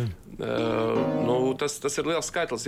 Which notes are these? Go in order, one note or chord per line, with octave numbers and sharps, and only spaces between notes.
D#4
D#3 B3 C4 A#4 C#5